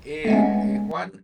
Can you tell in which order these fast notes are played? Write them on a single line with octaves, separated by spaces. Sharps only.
A3 G#3 B3 C#4